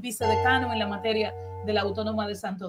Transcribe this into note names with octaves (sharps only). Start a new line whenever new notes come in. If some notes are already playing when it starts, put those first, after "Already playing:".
F#2 A#4 F#5 A5 C7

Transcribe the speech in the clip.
vicedecano en la materia de la Autónoma de Santo